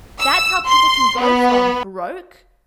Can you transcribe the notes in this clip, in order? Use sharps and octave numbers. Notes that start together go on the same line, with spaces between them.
E6
C6
B3